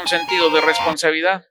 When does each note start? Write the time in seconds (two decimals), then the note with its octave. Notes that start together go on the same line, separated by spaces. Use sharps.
0.06 G#5
0.29 A#4
0.41 C5
0.55 A#4
0.68 F5
0.79 F2